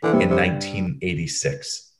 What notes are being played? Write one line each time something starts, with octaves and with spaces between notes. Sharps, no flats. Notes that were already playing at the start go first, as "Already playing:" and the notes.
D3 E3
G2 C3 G3
C3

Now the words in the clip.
in 1986.